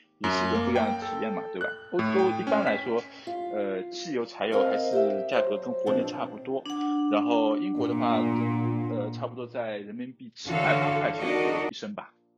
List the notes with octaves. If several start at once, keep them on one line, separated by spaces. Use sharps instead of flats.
F#2
A#3
G5
A4
F#6
A2
G5
C#4
B6
F4
C4 A#4 D#5 F5 G#5
G4 E5
F#3 C5
B2 F3 C4 D4 F4
D4 F#5
A#2
D3 E3 F#4 A4 C#5 F5
D4 D#4 F#4 A#4 D5 D#5